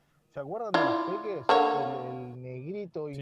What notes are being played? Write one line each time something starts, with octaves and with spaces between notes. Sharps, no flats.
E4 F4 D5
D3 A#3 C#5